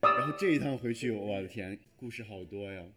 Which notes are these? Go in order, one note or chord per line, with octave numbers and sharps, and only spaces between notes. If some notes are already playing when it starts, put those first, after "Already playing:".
D5 D#6 E6